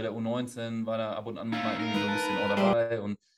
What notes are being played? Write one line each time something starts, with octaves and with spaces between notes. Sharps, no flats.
A3 C#4 D#4 F5
A#4
G#3 D#4 B4
A5
G3 G#4 C5 E5